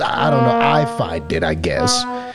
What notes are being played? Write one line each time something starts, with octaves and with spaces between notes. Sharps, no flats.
A#3
B3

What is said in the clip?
I, I don't know. I find it i guess.